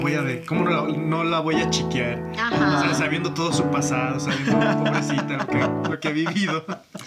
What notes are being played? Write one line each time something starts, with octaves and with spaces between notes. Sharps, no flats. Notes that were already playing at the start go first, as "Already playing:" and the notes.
Already playing: E3 B3 E4
E3 A3 D4 F#4
E2 E3 A3 F#4
F#2 D3 F#3 D4 F#4
F#2 D3 B3
D3 A3 E4
A2 E3 D4 F#4